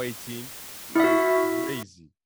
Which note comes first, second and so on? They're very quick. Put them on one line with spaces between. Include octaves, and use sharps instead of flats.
E4 E5 F#4